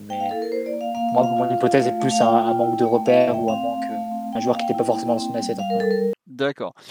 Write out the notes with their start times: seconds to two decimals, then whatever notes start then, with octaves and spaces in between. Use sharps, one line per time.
0.10 A#3 G5
0.20 F5
0.31 E4 A4
0.42 A#4
0.52 A#3 C5
0.66 D5
0.73 A#3
0.81 F5
0.95 A#3 F5
1.09 F5
1.16 F4
1.23 F5
1.37 F4
1.58 F4
1.79 A3
2.00 A3
2.11 F5
2.21 F4 G5
2.42 F4
2.64 E4
2.85 A3
3.06 E4 F5
3.20 E5
3.28 A3
3.34 G5
3.48 C4 F5
3.69 A3
3.90 A3
4.11 C4
4.32 A#3 G5
4.53 A#3 F5
4.61 G5
4.75 E4
4.96 A#3
5.17 C4
5.38 G3
5.59 G3 F5
5.70 A#4
5.80 G3 A4
5.91 A#4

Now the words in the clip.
Mais moi, mon hypothèse est plus un, un manque de repères ou un manque, euh, un joueur qui n'était pas forcément dans son assiette en première. D'accord.